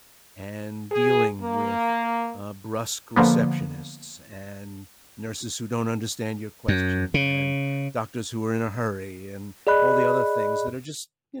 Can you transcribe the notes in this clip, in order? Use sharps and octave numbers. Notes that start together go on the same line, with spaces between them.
G#4
A#3
D3 F3 A#3 B3
F#2
C#3
G#4 D5 D#5 B5 F#6